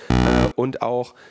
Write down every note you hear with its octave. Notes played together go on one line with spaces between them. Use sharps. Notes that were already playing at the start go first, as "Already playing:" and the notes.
B1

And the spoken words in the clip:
Äh, und auch